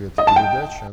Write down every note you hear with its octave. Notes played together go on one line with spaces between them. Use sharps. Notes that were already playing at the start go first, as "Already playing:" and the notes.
D#5
A5
G5